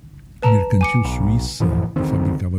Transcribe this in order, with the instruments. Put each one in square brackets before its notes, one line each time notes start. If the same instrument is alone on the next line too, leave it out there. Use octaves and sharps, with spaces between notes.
[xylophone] B4 A5 A#5
G#5 D6 C#7
[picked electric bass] B1
A2 E3 F3
D2 D#3 C4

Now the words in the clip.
mercantil suíça, que fabricava